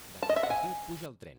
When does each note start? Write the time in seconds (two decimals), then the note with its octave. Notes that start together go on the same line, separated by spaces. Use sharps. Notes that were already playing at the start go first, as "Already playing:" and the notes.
0.23 A5
0.29 D#5
0.36 E5
0.43 F#5
0.50 G#5